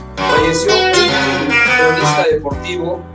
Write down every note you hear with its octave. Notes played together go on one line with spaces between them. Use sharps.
F#2
B4
F#4
F4
C3
A#3
B3
D3